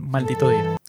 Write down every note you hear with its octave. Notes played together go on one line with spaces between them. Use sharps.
G2 E3 A4